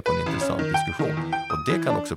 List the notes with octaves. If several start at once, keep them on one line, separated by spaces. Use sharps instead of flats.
B4
A1
C#4
D#3
G5
D#3
E2
G5
D#6
E3
D4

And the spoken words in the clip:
på en intressant diskussion. Och det kan också